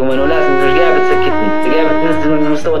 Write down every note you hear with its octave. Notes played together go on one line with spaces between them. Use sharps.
F#4
D#4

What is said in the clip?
ومانولاس أنت مش قاعد بتسكتني؟ أنت قاعد بتنزل من مستوى